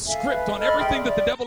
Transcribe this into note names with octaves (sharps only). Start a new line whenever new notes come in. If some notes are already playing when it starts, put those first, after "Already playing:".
A4 E5 F5 G#5
B4
A4 D#5 B5 F6
G#4 E5 G5 C6
D5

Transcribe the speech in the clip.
script on everything that the devil